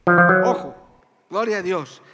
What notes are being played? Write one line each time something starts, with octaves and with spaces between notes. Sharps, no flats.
F3
F3
F#3